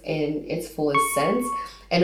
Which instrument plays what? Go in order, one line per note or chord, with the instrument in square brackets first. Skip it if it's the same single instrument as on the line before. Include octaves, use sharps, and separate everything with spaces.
[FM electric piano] C#6